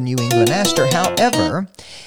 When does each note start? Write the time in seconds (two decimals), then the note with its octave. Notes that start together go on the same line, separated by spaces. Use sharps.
0.18 C#5
0.31 F4
0.46 B3
0.65 E4
0.77 C5
0.91 B3
1.04 F2
1.17 B3
1.33 D#4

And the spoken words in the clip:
New England aster. However,